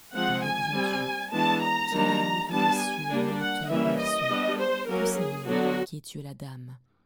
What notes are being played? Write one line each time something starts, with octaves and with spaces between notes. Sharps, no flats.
F3 G#3 C4 F#5
G#5
G3 C4
E3 G#3 B3 D4 A5
A#5
D#3 G3 A#3 D4
G3 B3 D4 A5
G#5
G3 A#3 D4
F#5
E3 G3 A#3 C#4 E5
D#5
G3 B3 D4
C5
F#3 A#3 C#4 A#4
G#4
D3 F#3 B3 D4 F#4